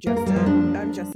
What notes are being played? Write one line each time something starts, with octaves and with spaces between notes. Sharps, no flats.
A#3
A#4
G3
F3
D4